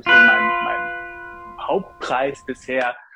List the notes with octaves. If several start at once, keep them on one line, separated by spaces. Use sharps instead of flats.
F4 B4